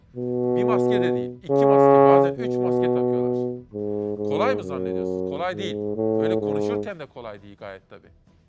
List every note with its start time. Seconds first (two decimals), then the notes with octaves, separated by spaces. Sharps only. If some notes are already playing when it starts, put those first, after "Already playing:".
0.16 B2
1.51 C#3
2.39 B2
3.73 G#2
4.17 G#2
4.62 F#2
5.51 G#2
5.96 A2
6.40 G#2